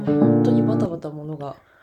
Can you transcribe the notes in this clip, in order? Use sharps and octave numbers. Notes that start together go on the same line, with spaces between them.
D3
A#2